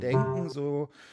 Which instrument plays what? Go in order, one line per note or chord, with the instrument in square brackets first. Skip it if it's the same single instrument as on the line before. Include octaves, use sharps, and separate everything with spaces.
[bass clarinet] C3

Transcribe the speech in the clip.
denken, so